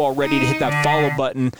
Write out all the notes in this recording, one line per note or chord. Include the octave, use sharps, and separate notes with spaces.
D#4
D3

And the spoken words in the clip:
already to hit that follow button